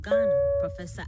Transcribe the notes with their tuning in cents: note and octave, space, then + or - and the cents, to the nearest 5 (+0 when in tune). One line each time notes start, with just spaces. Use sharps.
C#5 +25